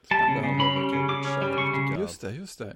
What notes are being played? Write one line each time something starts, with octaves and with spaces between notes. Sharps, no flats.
G3 A5
C#3
C#3
C#4 B5
G3
C#3
C#3 D6
C#4
G3
C#3 C#6
C#3